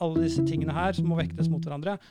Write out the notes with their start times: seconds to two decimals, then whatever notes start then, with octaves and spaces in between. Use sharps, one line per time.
0.16 F2 E4
0.36 C#3 E4
0.57 F2
0.79 F2
0.98 E3
1.19 F2
1.40 E3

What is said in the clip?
Alle disse tingene her som må vektes mot hverandre.